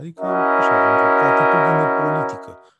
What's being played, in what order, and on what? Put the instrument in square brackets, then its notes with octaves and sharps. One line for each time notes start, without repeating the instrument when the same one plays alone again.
[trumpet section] C#4 E4 F#4 A#4 D#5